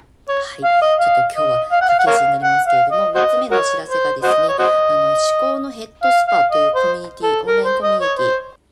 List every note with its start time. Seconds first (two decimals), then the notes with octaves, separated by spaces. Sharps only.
0.28 C#5
0.64 F5
0.82 D#5
1.00 F5
1.36 D#5
1.72 F5
1.81 F#5
1.89 F5
1.99 F#5
2.07 A#4 C#5 F5
2.44 F#5
2.67 F5
2.92 D#5
3.15 F#4 C5 D#5
3.51 F#4 A#4 C#5
3.88 C5
4.23 F#4 C5 D#5
4.49 C#5
4.59 F#4 C5 D#5
6.03 F5
6.28 F5
6.51 D#5
6.76 C5
7.23 A4
7.47 A#4
7.65 C5
7.83 D#5
8.01 C#5
8.18 C5